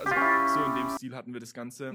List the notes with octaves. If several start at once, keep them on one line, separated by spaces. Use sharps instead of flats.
G4
F4
C#4
E4